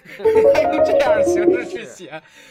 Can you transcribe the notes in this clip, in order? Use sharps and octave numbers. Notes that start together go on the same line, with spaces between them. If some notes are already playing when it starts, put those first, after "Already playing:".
A4
A4
C#5
D#5
F5
D#5
D#5
C#5
D#5
C#5
F4
F4
F#4